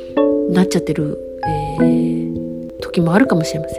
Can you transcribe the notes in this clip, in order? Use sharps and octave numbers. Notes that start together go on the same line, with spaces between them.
D4 A4 C#5
G#1 G#5
E3 B3 E4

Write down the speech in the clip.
なっちゃってる、えー、時もあるかもしれません。